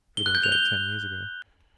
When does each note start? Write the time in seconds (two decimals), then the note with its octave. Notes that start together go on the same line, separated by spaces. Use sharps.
0.17 G7
0.26 F#6
0.35 G6
0.43 F7
0.52 G7